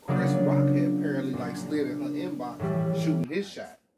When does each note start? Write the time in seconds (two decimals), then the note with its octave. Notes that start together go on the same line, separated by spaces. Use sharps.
0.08 C#3 F#3 A#3 D4 F4
1.33 A#2 F#3 A#3 D4
2.59 A2 E3 G3